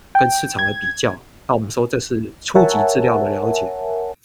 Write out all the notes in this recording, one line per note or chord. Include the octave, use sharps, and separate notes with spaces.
G5
G#6
A#4 C#5 E5 F#5 G#5 A5